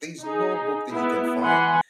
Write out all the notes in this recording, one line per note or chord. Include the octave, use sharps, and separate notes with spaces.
D#4 G#4
B3 E4
E3 F#5 G#5 B5 C6